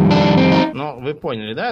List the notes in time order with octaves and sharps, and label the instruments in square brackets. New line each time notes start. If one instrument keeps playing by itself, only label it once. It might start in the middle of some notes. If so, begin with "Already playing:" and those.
Already playing: [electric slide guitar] F2 D#3 G3
D4
C4
D#4